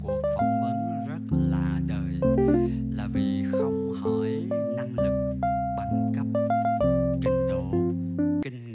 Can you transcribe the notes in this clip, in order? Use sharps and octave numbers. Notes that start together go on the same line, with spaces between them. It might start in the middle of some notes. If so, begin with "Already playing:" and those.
Already playing: D2 D3 G3
C5
D5
A2 A3 C4 F5
D2 D3 F3 C4
C2 C3 A3 C4 C5
G4
D4
F4
G2 G3 C4
C5
A4
A2 A3 C4 A4
D5
D2 C3 G3 C4 D5
F5
A2 A3 C4
D5
F5
F5
C2 C3 F3 C4 D5
C5
G2 F3 C4 F4
D4